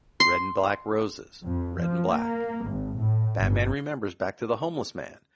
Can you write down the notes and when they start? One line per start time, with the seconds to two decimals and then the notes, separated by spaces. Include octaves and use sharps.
0.20 C6
1.43 F2
1.80 F3
2.10 A#3
2.67 G#1
2.98 A2
3.39 G1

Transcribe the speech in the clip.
red and black roses, red and black. Batman remembers back to the homeless man